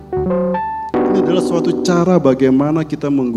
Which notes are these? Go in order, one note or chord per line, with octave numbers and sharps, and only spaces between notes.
D2 F#4
F#3 C5
A5
B3 D4 D#4 F#4 G4